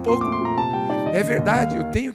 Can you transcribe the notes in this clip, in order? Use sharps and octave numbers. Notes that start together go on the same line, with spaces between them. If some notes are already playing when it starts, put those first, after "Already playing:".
Already playing: F2
A#2 C6
A3 D6
C6
A#2 A#5
C3 A5
G3 G5
D#4 D5
D#2 D#5
D3
D#2
D#2 F5
D#3